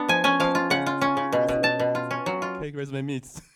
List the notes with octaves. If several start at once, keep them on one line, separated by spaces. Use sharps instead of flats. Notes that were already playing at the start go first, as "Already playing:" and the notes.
Already playing: B3 D4
F3 G#5
C#4 G#5
F3 F5
F4
C#3 F#5
F4
C#4
C#3
B2
B2
B2 A5
B2
F4
C#4
F#3
F4